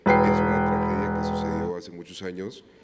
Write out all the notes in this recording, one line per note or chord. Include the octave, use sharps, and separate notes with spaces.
E1 B4 G5 C7